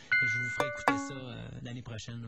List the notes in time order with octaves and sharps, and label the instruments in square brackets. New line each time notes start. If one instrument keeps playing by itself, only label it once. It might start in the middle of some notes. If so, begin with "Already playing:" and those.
[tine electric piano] F#6 C7
[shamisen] D5
C#4